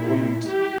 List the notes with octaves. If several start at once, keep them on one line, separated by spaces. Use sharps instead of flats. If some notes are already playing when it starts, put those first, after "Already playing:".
Already playing: A#2 E4
G4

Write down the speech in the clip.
Und